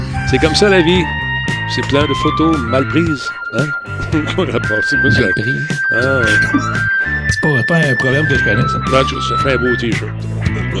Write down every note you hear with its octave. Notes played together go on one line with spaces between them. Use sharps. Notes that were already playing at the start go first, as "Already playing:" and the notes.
G5
G5
G5
A#5
A5
A#5
A#5
C6
D6
F6
E6
F6
F6
G6
G6
G6
F6
G6
D6
E6
F6
G6
A6
A6
G6
E6
E6
D6
E6
F6
A6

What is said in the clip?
C'est comme ça la vie. C'est plein de photos mal prises. Hein? C'est? Mal pris. Ah, ouais. C'est pas, pas un proverbe que je connais, ça. Tu- ça fait un beau T-shirt.